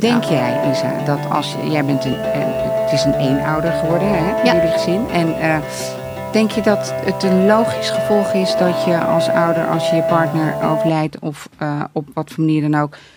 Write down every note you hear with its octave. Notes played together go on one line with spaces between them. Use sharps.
D3 C4 E4
D3 D4 G4
G3 E4 A4
G3 G4 C5
D3
D3
G3
G3
C3
C3
A3
A3
D5
C3 G4 C5
C3
A3
A3
D3
D3
A3
A3
D3 A4 D5
D3
G4 C5
A3 C5
E4 A4
A3
C3 E4 A4
C3
G3
G3
C3 A4 D5
C3
G3
G3
C3
C3
G3
G3
C3 C5 E5
C3
G3
G3
C3 C5 E5
C3
A4 D5
A3
C5 E5
A3
C3 A4 D5
C3
A3
E4
A3 G4
C4 E4
C3 D4
G3
E3
C3
C3
G3
E3
C3
D3 C4
D3
A3
A3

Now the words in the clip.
Denk Ja. jij, Isa, dat als je, jij bent een, een, het is een eenouder geworden, hè, Ja. jullie gezin. En eh, denk je dat het een logisch gevolg is dat je als ouder, als je je partner overlijdt of eh, op wat voor manier dan ook,